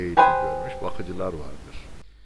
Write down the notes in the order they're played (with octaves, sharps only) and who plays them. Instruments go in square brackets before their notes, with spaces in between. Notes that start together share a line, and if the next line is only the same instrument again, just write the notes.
[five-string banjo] G4 G#4 B4 C5 G#5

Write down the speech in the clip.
eğitim görmüş bakıcılar vardır.